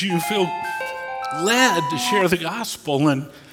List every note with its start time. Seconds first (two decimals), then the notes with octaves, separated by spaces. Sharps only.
0.10 G#5
0.23 F5
0.42 A5
0.65 G6
0.81 C5
1.08 G5
1.22 E6
1.57 B5
1.92 B3
2.06 B5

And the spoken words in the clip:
You feel led to share the gospel, and